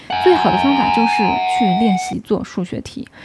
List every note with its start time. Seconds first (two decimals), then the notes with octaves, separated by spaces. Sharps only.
0.10 F#5 G#5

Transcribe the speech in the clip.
最好的方法就是去练习做数学题。